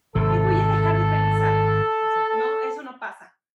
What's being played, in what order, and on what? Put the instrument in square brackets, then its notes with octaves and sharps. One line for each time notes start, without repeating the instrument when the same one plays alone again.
[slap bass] G#1 C3 [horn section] A4